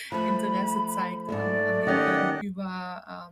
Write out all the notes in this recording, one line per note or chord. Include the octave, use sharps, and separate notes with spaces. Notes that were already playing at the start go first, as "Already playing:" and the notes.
F3 A3 B5
E2 G#2 A3 D5
D#3 C#4 G4 D#5 F#5